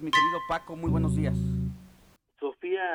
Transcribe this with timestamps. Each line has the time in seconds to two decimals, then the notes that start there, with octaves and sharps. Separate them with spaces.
0.13 C6 A6 B6
0.86 D#2 C3 F#3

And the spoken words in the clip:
mi querido Paco? Muy buenos días. Sofía,